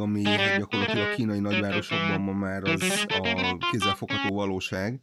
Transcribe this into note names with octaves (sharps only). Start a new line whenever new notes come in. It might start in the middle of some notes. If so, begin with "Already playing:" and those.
G#3
G3
B3
A#3
A3
G#3
F#3
F3
E3
E3
F#3
G3
G#3
A3
A#3
C4
B3
F4
G4
C#4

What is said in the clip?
ami hát gyakorlatilag kínai nagyvárosokban ma már az a kézzelfogható valóság.